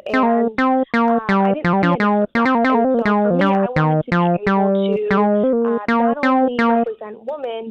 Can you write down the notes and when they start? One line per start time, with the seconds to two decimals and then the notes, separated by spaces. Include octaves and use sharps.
0.14 C4
0.23 A#3
0.58 C4
0.94 A#3
1.29 G3
1.64 F3
1.73 G3
1.83 F3
2.00 G#3
2.35 A#3
2.45 C4
2.55 A#3
2.65 C4
2.75 A#3
2.84 C4
2.94 A#3
3.05 G#3
3.30 F3
3.41 G3
3.76 D#3
4.12 F3
4.47 G3
5.11 G3
5.18 G#3
5.43 C4
5.53 A#3
5.88 A#3
6.23 C4
6.59 A#3